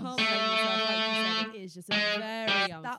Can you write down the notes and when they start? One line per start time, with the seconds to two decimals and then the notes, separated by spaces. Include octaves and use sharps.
0.18 A3
1.92 G#3
2.48 G3